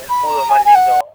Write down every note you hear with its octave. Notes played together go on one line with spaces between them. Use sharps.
B5
A#5
G#5
G#5
F#5